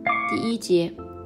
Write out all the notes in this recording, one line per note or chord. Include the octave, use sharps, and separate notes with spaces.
F5 C#6 D6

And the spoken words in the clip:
第一节：